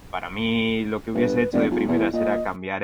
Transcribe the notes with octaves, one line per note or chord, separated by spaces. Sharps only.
G1 B4
E1 D5
B1 F4
E2 E4
A#2 D#5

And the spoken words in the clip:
Para mí lo que hubiese hecho de primeras era cambiar